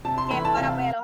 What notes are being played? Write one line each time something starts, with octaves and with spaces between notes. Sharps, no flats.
C3 A5
C6
E3 A3 E4 B5
A5
C3 F5